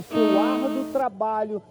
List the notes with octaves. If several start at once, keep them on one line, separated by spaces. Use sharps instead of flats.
A3 D#4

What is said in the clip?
seu árduo trabalho